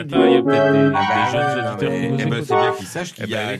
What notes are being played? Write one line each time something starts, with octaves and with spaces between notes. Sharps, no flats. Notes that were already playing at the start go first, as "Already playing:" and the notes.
A#3 B3 C#4 F4 F#4
D3 C#4 G#4 E5 G6
F#5 G5 A#5 B5 C#6 F#6
D5 F#5 G6
C#3 A#3
G4 A4 D#5 F#5 A#5 C#6